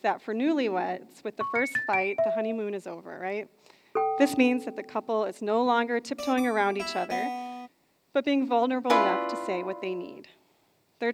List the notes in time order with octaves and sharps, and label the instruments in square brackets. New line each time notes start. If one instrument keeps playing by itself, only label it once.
[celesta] C#6
C#7
A6
D7
E5
[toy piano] A4 G5
[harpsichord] D5
D6
E4
B3
[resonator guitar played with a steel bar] C#4 E4 F4 B4 D5